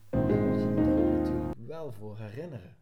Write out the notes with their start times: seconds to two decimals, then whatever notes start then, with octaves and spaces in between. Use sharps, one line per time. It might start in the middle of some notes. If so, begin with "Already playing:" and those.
0.13 A#1 G#2 D#3 C4
0.30 G#3
0.45 C4
0.77 D#2 D#3 D#4
0.87 C4
0.97 F4